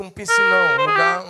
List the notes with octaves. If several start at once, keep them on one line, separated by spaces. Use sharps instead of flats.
A#4
C5
G#4
G4